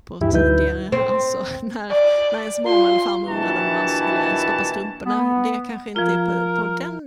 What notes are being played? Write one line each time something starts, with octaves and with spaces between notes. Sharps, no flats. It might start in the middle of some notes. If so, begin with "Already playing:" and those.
D2 G2 E3 E4 G4
D2 F#3 D#4 E4 B4 G6
C4
D5
F4 C6
A#1 D#3 E3 E4 F#4 A5
B3
F3 F4 A#4